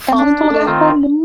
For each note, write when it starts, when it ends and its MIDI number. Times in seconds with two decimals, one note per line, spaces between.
0.18 0.64 62
0.66 0.91 51
0.66 0.91 60
0.66 0.91 65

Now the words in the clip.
falo, muito lugar comum,